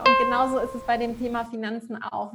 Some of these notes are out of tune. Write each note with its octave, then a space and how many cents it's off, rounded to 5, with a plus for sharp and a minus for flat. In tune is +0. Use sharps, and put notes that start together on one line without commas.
C5 +15